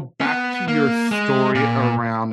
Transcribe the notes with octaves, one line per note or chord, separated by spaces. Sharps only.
C#4
B3
A#3
G#3
A#2